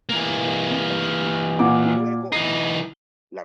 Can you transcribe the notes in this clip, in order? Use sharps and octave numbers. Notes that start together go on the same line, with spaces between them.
E3 A#3
A#2 F#5 D6
E3 D#4 C7